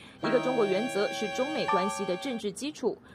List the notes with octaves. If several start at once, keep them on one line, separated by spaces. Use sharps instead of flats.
D#3 D#4 E4 C#5 G5
A5 D6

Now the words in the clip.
一个中国原则是中美关系的政治基础。